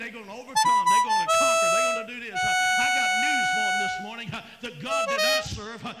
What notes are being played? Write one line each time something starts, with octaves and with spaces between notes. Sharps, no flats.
A5
B5
B5
A5
E5
F#5
E5
C#5
D#5